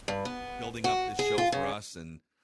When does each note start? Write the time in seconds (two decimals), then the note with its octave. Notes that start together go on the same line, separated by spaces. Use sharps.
0.08 G2
0.25 B3
0.84 F#4
1.19 G#4
1.38 F4
1.52 C#3